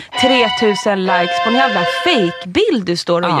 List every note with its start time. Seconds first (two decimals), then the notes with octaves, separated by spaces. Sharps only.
0.12 F#5 B5
1.06 C5 F5 G6 A6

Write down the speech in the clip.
3000 likes på en jävla fake-bild du står och Ja.